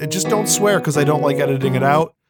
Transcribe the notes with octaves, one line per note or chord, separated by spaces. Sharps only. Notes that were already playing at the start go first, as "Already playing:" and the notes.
Already playing: D#3
E3 B3 F#4
C#3 E3 B3 F#4
B2 F#3 A#3 C#4